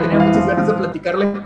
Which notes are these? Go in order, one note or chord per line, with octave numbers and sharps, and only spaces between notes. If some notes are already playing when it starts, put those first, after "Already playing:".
Already playing: E3 F3 B4
E3
F5
F3
F3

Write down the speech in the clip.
tenía muchas ganas de platicarle.